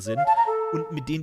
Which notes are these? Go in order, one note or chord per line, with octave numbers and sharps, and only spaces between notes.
C#5
F5
A5
A#5
A4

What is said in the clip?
sind und mit denen